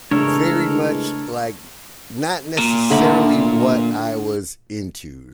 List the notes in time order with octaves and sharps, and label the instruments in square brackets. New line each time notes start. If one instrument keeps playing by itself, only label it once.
[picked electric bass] C#3 A3 [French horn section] E3 G#3 [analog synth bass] D4 [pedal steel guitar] A4 A#4 C#5
[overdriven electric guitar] A#2
[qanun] D3 A3 B5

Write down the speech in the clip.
very much like not necessarily what I was into.